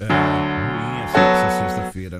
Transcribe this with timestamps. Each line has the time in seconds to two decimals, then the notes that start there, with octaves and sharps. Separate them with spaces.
0.09 D2 D3 F#3
1.14 F#3 B3 F#4 A4 C#5